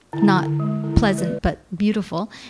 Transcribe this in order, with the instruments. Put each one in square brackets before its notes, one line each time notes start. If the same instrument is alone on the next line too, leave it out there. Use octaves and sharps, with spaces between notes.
[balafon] D3 E4
D3
G#3
D3 E4
G#3
B4 D5